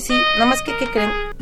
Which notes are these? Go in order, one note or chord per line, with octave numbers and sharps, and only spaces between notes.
D#5
A#4
G#4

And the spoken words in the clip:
sí, nada más que, ¿qué creen?